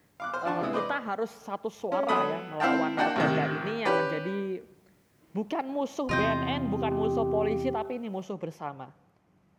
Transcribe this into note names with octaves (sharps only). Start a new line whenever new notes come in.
F5 D6 F#6
C5 F6
D4 F4 F#5 A5 C#6
C3 G#3 B3 E4 D#6
B4 C5 D5 D#5
C#4
F#3 B3 A4 B5 D#6
C4 E4 F5 G5 A5
A#3 D4 F#4 F#5 G5 A5
A1 C3 D#3
C#4 G4 B4 D5
E2 C3 F4 D#5 G5
G4